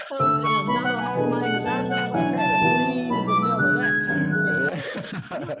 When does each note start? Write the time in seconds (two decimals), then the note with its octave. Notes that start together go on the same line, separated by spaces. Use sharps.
0.19 D2 D3 A3 E6
0.43 C#6
0.67 B1 B2 F#3 B3 B5
0.84 F#5
1.00 G#5
1.16 E2 B2 A3 D4 G#4 G#5
1.41 F#5
1.64 B2 F#3 A3 A5
1.89 F#5
2.13 E2 D3 F#3 C#4 E4 G#5
2.37 A5
2.61 A1 A2 E3 B3 F#4
3.10 B1 B2 F#3 B3 B5
3.27 D6
3.42 E6
3.58 D2 D3 G#3 F#6
3.83 G#6
4.07 G#1 F#2 D3 F#3 G#6
4.32 F#6